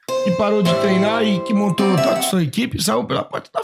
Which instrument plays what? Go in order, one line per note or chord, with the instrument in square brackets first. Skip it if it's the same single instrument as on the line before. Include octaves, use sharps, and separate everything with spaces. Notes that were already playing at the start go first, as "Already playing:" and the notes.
[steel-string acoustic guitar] C5
A2 E3 G3 C5
G2 F#3 C4 D5
E5
F#5